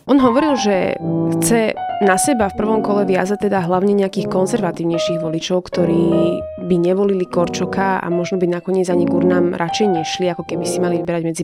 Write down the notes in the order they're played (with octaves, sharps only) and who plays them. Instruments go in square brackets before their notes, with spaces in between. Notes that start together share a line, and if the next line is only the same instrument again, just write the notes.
[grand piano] C6
A#5
A5
G#5
G5
[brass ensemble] A1 G2 E3 A3 D4
[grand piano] F#5
F5
F#5
[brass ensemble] C#3 F#3 A#3
D3 F3 G#3
[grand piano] D#5
[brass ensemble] F2 D3 G3 A#3 [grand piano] C#5
[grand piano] D#5
[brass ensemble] G2 D#3 F#3 B3
[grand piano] E5
[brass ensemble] G2 E3 A3 C#4
[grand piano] G5
F#5
G5
[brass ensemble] B1 A#2 F3